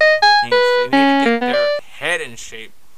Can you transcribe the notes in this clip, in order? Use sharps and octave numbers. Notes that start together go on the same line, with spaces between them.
D#5
G#5
B4
C#4
A#3
B3
D5